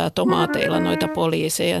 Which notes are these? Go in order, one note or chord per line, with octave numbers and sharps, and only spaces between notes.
F#4
F4
D4
C#5
D#4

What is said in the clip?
ja tomaateilla noita poliiseja.